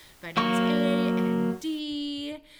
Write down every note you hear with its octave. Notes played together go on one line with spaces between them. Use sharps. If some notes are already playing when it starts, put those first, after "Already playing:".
F#3 A#3 C#6